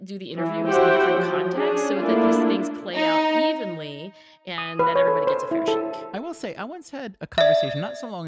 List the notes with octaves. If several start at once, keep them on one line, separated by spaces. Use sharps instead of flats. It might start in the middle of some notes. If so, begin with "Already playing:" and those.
E3
E4 F#4 G4 C5 F#5 G5
F3 F#3
C#4 D4 G#4
A3 A#3 D4 E4 F4
D#4
D#6
B4
C#5
A4
C5
E4
A4
D5 E5